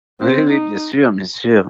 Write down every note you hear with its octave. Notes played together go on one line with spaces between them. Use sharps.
C4
D#4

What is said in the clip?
Oui, oui, bien sûr, bien sûr.